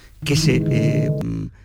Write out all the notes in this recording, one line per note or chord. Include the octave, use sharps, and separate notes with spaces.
D#3
E3
G#3
C3
D3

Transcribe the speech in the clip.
que se eh, mm,